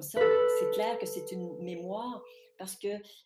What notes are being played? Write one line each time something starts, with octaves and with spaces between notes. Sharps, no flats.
A4 B4